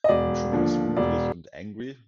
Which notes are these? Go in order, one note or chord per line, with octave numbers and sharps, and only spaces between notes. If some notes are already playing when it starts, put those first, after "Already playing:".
D#5
E1 D5
D#2 D3 F3
E1 D5